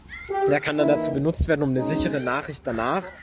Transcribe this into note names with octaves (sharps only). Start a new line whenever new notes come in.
G4
E3 A#3 D#4 E4
B2 G#3 C#4 D#4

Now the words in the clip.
der kann dann dazu benutzt werden, um eine sichere Nachricht danach